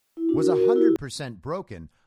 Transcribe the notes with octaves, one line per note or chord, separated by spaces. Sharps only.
E4
D4 F#4
F#4 A#4
F#4 A#4
F#4 A#4
E4 G4